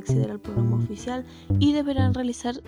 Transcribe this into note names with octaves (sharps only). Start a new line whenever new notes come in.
C3
A#2
G2
G2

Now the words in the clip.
acceder al programa oficial y deberán realizar